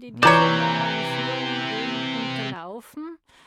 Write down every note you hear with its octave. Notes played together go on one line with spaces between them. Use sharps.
C3 E3 C4 C#5 D5 A#5 G6 E7